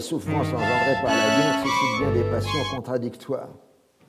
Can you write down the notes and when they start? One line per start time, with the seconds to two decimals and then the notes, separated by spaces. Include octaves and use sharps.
0.23 G2 D#3
0.58 E5 F5 A5
1.06 C#4 C#5 E5 A5 F#6
1.64 C5 B5 C#6 D6
1.97 G1 E3 A4
2.44 G#5 C6 C#6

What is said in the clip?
souffrances engendrées par la guerre suscite bien des passions contradictoires.